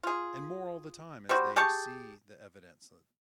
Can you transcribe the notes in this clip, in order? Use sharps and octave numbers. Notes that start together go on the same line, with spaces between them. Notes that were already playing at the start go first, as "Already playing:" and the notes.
F4 G#4
G3 C4 F#4
G4 G#4 A5 C#6